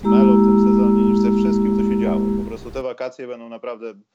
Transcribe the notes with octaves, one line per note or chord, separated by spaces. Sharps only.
G#3 A#3 E4 G4 A#5 E6